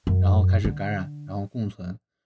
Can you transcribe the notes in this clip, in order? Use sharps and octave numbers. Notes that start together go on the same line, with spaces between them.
F#2
D3